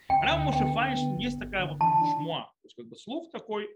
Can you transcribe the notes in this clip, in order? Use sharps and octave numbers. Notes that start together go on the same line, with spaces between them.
D2 G5
D3
B3 G5
D3
B3
G1
G1
D3
E3 A5
D4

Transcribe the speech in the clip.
Рав Моше Файнштейн есть такая вот как бы шмуа, то есть как бы слух такой,